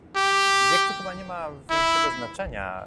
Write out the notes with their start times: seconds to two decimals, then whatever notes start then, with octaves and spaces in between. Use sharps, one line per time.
0.16 G4
1.70 E4